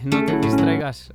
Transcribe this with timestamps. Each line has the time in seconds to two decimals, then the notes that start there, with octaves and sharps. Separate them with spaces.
0.12 A3 C#4
0.28 F#3
0.33 E4
0.43 A2
0.53 C#4
0.58 F#3